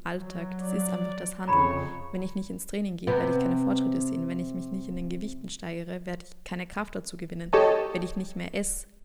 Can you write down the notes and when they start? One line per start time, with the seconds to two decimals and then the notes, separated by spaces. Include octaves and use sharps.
0.19 F#3
0.61 D5
1.48 F2 C#3 C#5 A#5 B5
3.07 C3 B3
7.53 G4 A4 C#5 D#5 A5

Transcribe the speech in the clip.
Alltag, das ist einfach das Handeln. Wenn ich nicht ins Training gehe, werde ich keine Fortschritte sehen. Wenn ich mich nicht in den Gewichten steigere, werde ich keine Kraft dazu gewinnen. Wenn ich nicht mehr esse,